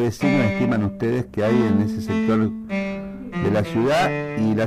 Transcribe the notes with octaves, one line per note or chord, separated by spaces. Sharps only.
G3
A3
A3
G3
F3
E3
D3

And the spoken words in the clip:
vecinos estiman ustedes que hay en ese sector de la ciudad? Y la